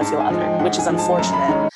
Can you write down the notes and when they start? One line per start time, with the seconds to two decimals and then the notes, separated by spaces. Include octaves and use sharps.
0.01 G#2 A5
0.20 G#5
0.30 F3 G#3
0.40 G5
0.59 G#2 F#5
0.79 G#5
0.89 F3 G#3
0.99 A5
1.19 F#2 A#5
1.33 B5
1.48 D#3 G#3 C#4 A#5